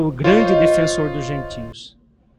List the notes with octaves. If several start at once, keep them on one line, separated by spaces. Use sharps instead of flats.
D#4 F4 C5 C#5